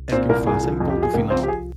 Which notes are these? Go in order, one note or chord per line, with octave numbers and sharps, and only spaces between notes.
A#2 C4 C5
C2 A#3 A#4
C2 G#4
F3
F2
G4
F3
G#4
C#2 A#3 A#4
F3 C4 C5
G4
G#4